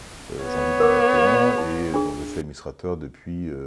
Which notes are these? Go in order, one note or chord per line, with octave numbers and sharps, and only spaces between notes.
B3 C#5
A#4 F#5 D6
A5
D4 G#4